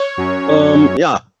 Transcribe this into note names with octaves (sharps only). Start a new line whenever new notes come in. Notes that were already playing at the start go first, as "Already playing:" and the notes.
Already playing: C#5
F#2 F#3 C#4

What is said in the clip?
Ähm, ja,